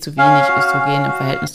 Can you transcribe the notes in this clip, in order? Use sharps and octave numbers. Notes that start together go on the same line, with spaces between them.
C#4 F5
F#4
C#4
F#4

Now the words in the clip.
zu wenig Östrogen im Verhältnis